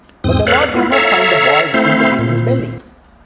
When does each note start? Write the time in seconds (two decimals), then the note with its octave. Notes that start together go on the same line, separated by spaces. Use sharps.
0.24 E2 G#2 C4 D#6
0.47 A4 B4 C#5 F5 F6 F#6
0.75 B3 E4 F4
0.92 A4 C#5 E5 F5 A#5
1.74 A3 C4 E4 C5 F5
2.19 A#2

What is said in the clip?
But the Lord did not find the boy within the demon's belly.